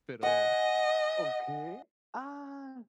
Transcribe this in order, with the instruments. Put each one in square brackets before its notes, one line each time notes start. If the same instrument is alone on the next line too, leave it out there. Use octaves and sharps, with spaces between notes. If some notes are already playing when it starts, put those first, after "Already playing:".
[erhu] D#5 [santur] F#5 G#5